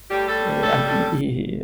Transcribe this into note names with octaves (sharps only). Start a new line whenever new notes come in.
A2 G3 G4
A4
A4
A4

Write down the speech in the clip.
eh, y